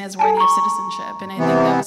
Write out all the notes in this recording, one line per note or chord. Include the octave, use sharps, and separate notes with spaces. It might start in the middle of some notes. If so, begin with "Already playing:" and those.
A4 G#5 A5
A#5 C#6
C3 E3 B3